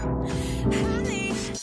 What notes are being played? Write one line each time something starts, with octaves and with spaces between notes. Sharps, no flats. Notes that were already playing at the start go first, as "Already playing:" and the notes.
Already playing: D2 C3 E3
C2 B2 A3 D4 G4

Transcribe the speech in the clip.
Honey,